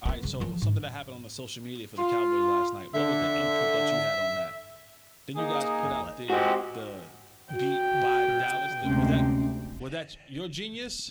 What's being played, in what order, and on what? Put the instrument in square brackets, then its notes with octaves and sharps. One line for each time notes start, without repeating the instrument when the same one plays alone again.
[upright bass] A#3 B3
C#3 G3
E3 F3
G#2
[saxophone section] F4
[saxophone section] D3 [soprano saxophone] E5
[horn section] A#3 D#4 G#4
[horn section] G#3 C4 [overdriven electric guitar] F#4 G4
[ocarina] F#4 [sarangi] G5
[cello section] D2 C3 G#3 [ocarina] C#4